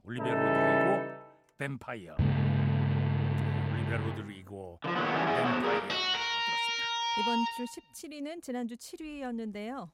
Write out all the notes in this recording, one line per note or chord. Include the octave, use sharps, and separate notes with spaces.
C#3 E3 G3 D#4 E4 A4
G2 C#3 G#3 A#3
D3 F3
A#2 D#3 F#3 B3
E3 F#3 G3 C#4 D4 C#5
E4 G#4 D5 F#5 G#5
F#3 B3 F#4 C5 C#5
G#4 A#4 D5 F5
F#4
A#4